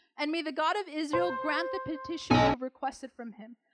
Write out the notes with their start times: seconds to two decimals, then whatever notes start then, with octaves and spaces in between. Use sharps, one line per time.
1.13 C5
2.31 B1 D#5 G#5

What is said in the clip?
and may the God of Israel grant the petition you've requested from him.